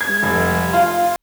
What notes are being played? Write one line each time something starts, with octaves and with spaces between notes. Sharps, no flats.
G#6
F1
F4